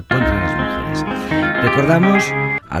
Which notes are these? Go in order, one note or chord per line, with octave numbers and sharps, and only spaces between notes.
G#3 C4 F4
D#4
D#3 F4
G#3 C4
D#3
G#3 C4
D#3 D#4
F4
G#3 C4 F4
G4
C#3 D#4
G#3 C4 G4
G#4
C#3